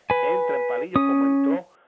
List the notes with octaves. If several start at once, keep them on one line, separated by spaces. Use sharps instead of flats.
B4 G#5
C#4 D#6